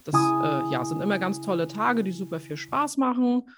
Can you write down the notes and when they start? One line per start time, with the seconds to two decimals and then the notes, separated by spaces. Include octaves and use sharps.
0.13 C#3 E4 G#5 D#6